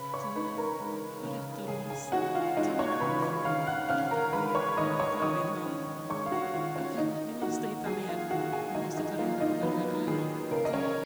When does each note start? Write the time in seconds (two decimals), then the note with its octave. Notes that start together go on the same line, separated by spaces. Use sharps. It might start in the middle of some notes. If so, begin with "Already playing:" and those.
Already playing: C#3 B4 B5
0.14 C#5 C#6
0.36 D#4 B4 B5
0.57 A#4 A#5
0.80 G#3
1.24 C#3
1.68 C#3 G#4 G#5
1.90 G#4 G#5
2.12 D#4 F#4 F#5
2.35 F4 F5
2.57 G#3 D#4 D#5
2.79 C#5 C#6
3.00 C#3 B4 B5
3.22 C#5 C#6
3.45 D#3 F5 F6
3.67 F#5 F#6
3.89 C#4 F5 F6
4.11 A#4 A#5
4.33 G#3 B4 B5
4.55 C#5 C#6
4.77 D#3 D#5 D#6
4.99 C#5 C#6
5.22 D#3 D#5 D#6
5.66 C#4
6.10 G#3 C#5 C#6
6.26 F5
6.32 F#4 F#5
6.54 D#3 F4 F5
6.76 C#4 C#5
6.98 D#3 D#4 D#5
7.42 A#3 F#4 F#5
7.86 F#3 G#4 G#5
8.09 F4 F5
8.31 D#3 F#4 F#5
8.52 G#4 G#5
8.75 D#3 D#4 D#5
8.96 D#4 D#5
9.18 A#3 F4 F5
9.40 D#4 D#5
9.63 F#3 B3 B4
10.07 D#3 G#4
10.51 C#3 A#4
10.65 D#5
10.73 C#4 C#5